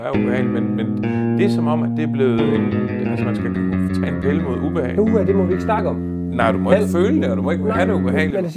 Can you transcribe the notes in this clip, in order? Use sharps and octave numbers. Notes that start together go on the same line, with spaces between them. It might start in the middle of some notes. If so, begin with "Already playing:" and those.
G#2 B2
G#2 B2
A#2
A#2 D3
G#2 B2
G#2 B2
G#2 B2
A#2
A#2
G#2
F#2
F#2
F#2
F#2
F2
F#2
F2
F#2
F#2
F2
F#2
F#2